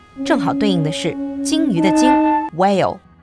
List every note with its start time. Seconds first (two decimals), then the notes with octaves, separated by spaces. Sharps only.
0.18 C#4
1.78 D#4 A5